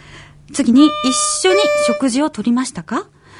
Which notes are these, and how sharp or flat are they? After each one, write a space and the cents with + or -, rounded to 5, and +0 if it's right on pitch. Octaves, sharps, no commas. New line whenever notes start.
D5 +40
D5 +10